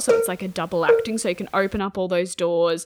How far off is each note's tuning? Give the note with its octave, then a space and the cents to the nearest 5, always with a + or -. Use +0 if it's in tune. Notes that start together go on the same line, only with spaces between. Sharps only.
A#4 -25
A#4 -20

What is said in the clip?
So it's like a double acting. So you can open up all those doors.